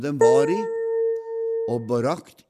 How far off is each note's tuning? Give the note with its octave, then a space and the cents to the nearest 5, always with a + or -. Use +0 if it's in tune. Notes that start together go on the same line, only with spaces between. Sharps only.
A#4 -45